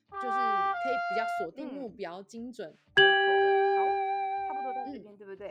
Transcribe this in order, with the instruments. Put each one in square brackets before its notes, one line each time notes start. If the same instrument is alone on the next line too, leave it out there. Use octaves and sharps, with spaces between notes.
[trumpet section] G4
F5
[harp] G4 [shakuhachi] G5 [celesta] G#6 F#7